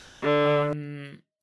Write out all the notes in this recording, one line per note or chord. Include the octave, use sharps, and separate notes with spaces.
D3